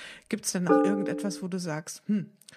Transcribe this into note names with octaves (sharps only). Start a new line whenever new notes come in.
D4 A4 C5